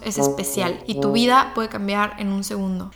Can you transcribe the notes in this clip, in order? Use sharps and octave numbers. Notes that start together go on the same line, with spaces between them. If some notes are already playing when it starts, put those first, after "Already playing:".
C#3
B2
C#3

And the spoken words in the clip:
es especial y tu vida puede cambiar en un segundo.